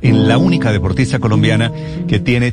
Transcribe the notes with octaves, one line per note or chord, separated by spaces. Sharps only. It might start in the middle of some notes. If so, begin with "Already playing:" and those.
C3 G3 C4 E4 A4
D#3 D#4
F3